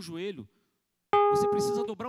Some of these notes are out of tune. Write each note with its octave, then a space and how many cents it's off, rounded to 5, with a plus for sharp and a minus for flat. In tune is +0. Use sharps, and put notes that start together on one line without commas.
G#4 -25